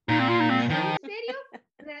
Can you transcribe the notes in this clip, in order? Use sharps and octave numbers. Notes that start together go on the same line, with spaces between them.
A#2 D#4
C4
F4
D#4
C4
D#3 F3